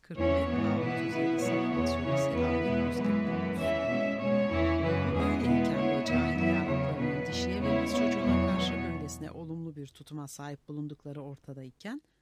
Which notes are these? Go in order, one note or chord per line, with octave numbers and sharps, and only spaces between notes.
E2 E3 C#4 E4 C#5
G#2 E3 G#3 B3
B2 B3 E4 B4
B2 B3 E4
B2 F#3 B3 E4 C#5
E2 E3 B3 C#5
C#3 E3 C#4 E4
E2 E3 B3 E4 B4
E2 B2 G#3 B3 E4
F#2 E3 G#3 E4 B4
F#2 E3 B3
E2 E3 C#4 E5
B2 G#3 C#4
B2 G#3 C#4 C#5
E2 E3 C#4 E4
F#2 C#3 E3 B4
E2 E3 G#3 B3 G#4
B2 G#3 B3 E4 B4
B2 B3 E4 C#5
E2 B2 B3 E4 E5
F#2 F#3 B3 E4 E5
E2 C#3 F#3 C#5
B2 F#3 B3 B4
E2 B2 B3
C#3 G#3 B3 E4 C#5
B2 B3 E4 C#5
E2 B2 F#3 B3 C#5
E2 B2 B3